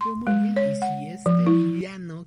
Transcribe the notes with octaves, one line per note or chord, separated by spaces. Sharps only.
C6
G#3
C#5
F#5
F3
E4